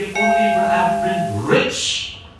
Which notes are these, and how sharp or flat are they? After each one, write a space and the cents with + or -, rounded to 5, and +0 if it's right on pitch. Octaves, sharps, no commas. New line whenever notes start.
G#3 +0 G4 +0 F5 -30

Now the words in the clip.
If only it I have been rich.